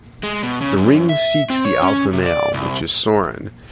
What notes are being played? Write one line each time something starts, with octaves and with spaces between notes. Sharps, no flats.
G#3
B2
C#3
F#2
E5
C4
C#5
C#4
C3
D5
C2